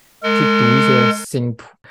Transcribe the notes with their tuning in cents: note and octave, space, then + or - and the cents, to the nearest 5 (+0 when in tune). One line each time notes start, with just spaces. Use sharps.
G#3 +20 A#4 -45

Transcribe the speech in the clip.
去读一些星谱